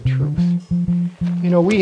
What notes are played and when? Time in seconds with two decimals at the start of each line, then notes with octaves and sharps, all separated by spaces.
0.05 C3
0.22 D3
0.38 F3
0.71 F3
0.88 F3
1.21 F3